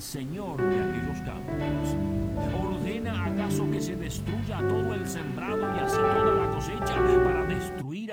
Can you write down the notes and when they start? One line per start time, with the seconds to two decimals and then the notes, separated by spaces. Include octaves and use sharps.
0.14 C3
0.36 C3
0.58 G3 F#4
0.81 E2
1.03 C2
1.26 C2
1.48 D3 E4
1.61 D4
1.69 D2 E4
1.92 G2
2.15 A1
2.37 D2 D4
2.59 F#3
2.81 A3
3.03 F#2
3.25 G3 E4
3.48 D3
3.70 A3
3.92 B1
4.14 G1
4.37 G1
4.59 C3 F#4
4.82 C3
5.04 F#3
5.26 B3
5.48 G2 A4
5.62 G4
5.71 A1
5.78 G4
5.92 G2 A4
6.04 G4
6.14 A1 A4
6.38 C2
6.59 C2
6.82 B1 G4
6.96 F#4
7.04 B1
7.11 F#4
7.27 E2
7.48 F#3